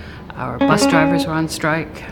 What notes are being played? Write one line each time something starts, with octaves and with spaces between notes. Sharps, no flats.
C#4
G#3
C#4
C#4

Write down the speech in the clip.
Our bus drivers were on strike.